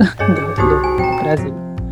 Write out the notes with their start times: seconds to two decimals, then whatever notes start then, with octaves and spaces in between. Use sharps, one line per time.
0.19 D4 G#4 C#5 D#5
0.36 G#4
0.58 D#4 E4 F#4 G4 C5 D#6
0.84 G#5
0.99 G5 A#5
1.12 A#5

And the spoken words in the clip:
do, do, do Brasil.